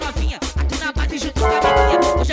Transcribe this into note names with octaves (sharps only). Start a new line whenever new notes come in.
A4 E5 F#5 C6
G#4 C#5 F5 F#5 G#5 B5
F4 D5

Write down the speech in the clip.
novinha, aqui na base junto com a amiguinha. Hoje